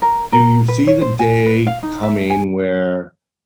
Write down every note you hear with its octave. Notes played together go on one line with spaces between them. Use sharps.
A#4
A#4
B4
C#5
C5
G#5
B4
F5
D#4
E5
G#5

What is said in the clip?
do you see the day coming where